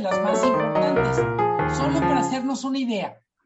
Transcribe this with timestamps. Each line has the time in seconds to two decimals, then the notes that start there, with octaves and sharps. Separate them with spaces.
0.11 F#3 D5
0.28 C#5
0.33 A3
0.43 C5
0.54 D#3
0.60 D5
0.75 F#3 D#5
0.96 C2 A#4
1.17 A#2 A#4
1.39 F3 G#4
1.59 D#2
1.81 C#3
2.02 F3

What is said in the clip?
las más importantes. Solo para hacernos una idea,